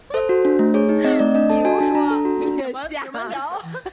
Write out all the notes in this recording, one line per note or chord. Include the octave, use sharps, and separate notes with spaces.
A4 C5
F#4
D4
A3
G#4 C#5
D#4
C4 D#5
A3 D5
D4 D#5
A4 A5
F#4 G#5
D4 A5
D4 A#5
A4
F#4
D4